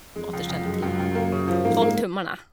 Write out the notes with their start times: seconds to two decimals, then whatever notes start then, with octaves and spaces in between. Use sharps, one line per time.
0.16 F2 G#3
0.33 C#2
0.49 C#2
0.65 F#2 G#3
0.82 C#2
0.99 C#2
1.15 A#3
1.32 C#3
1.48 F3
1.65 G#2 A#3
1.82 A#3